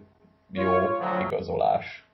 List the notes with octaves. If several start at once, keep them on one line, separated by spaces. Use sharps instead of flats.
F4 C#5
D2 F3 F#3